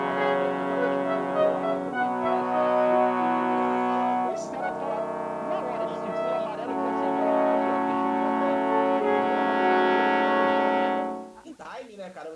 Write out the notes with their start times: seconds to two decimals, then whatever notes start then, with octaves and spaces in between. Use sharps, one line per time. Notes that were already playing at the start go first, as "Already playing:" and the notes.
Already playing: E2 C#3 F#3 C#4
0.15 G#4
0.74 B4
1.03 E5
1.33 D#5
1.62 E5
1.91 B2 F#3 B3 F#5
2.21 E5
2.50 D#5
4.27 F#2 D#3 A3 E5
4.57 F#5
4.86 E5
5.45 D#5
5.74 E5
6.04 E5
6.63 A2 F#3 A3 C#4
7.22 D#5
8.40 C#5
8.69 A4
8.99 G#2 F#3 A3 C#4 G#4
9.58 F#4